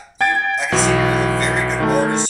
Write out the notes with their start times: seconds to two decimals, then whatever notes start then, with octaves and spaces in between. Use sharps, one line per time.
0.21 G5 G#6 A6 D7
0.72 B1 E3 F#4
1.80 D#3 A3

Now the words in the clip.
you, I can see you're a very good artist.